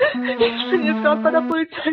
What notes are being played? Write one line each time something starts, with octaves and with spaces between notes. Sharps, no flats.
B3
A#3
B3
A3
B3